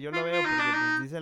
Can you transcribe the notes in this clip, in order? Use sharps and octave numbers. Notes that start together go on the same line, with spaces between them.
F4
F4
D#4
D4
D#4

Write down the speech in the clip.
yo lo veo, porque pues dice